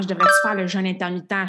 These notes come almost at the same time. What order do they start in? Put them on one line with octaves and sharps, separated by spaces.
D6 E6 D5 G6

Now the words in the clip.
Je devrais-tu faire le jeûne intermittent?